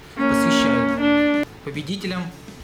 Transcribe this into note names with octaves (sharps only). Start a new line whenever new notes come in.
A#3 C#4
D4